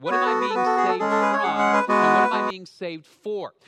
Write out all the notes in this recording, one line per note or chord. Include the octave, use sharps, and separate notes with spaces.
B4
B3 F#4 C#5
A4
B4
A4
B3 F#4 B4
A4
G#4
A4
G#3 C#4 G#4 A4
A4
B4
C#5
G#3 C#4 G#4 F#5
F#5
B4
G#3 B3 F#4 B4
G#3 B3 F#4